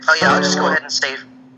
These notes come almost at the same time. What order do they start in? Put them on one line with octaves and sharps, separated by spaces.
F#3 D3 D4